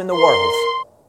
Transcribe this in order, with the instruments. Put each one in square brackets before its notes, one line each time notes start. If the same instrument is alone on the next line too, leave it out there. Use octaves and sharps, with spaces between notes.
[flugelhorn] A#4 [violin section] C6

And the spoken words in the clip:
in the world,